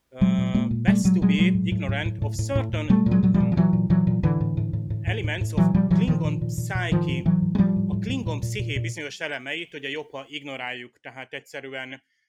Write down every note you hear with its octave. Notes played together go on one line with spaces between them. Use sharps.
A#2 F#3 G#3
A#2
A#2 G#3 A#3
A#2
A#2 G3 A3
A#2 F#3 G#3
A#2 F#3 G#3
A#2 F#3 G#3
A2
A2
A2
A2
A2
A2
A2
A2
A#2 G3 A3
A#2
F#3 G#3
A#2 F#3
F3 G3
A#2
F3
A#2 E3 F#3
A#2
A#2 E3 F#3
A#2
A2 D3 E3
A2
A2
A2
A2
A2
A2
A2
A#2 E3 F#3
A#2 F3 G3
A#2 E3 F#3
A#2 D#3 F3
A#2
A#2
A#2
A#2
A2 D#3 F3
A2
A2 E3 F#3
A2
G#3
A2 F3 G3
A2
A2
A2
A#2
A#2
A#2
A#2